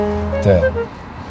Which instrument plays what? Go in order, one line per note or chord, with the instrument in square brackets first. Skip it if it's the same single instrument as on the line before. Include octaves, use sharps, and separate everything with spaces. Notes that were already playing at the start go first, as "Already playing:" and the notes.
Already playing: [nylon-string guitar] G#3
[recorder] C#5
C5
A#4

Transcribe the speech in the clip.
对，